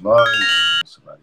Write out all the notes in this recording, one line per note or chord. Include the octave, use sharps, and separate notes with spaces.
F6
G#6
F7
A#6
F#7